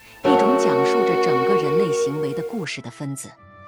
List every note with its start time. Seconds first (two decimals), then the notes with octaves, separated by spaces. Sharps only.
0.24 C#3 F#3 A3 F#4 A#4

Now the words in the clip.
一种讲述着整个人类行为的故事的分子。